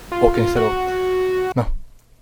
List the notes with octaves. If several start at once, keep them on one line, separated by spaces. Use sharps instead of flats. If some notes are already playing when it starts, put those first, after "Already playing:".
F4
F4
F#4